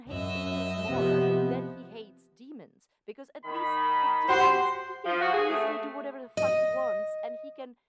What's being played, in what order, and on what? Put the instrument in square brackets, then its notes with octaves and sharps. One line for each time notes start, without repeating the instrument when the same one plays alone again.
[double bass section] F#2 [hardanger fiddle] D#5 E5
[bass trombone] C3 [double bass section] F3 B3
[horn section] D#3 B5
[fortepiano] F#4 G4 F#5 [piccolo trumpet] C5 [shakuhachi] C6
[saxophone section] F3
F#4
G#4
A3
[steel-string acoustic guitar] D#5